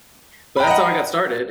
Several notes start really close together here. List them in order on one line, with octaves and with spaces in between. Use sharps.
B5 G5 A#5 D#5 F#5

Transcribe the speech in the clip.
but that's how I got started.